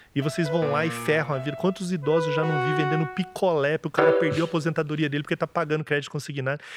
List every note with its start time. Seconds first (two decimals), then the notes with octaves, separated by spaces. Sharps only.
0.22 E5
0.45 B4
0.62 A#2
1.34 E5
2.03 B4
2.42 F#4
3.97 E4 G4 B4 C#5 D5 E6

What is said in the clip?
E vocês vão lá e ferram a vida. Quantos idosos já não vi vendendo picolé pro cara perder a aposentadoria dele porque tá pagando crédito consignado?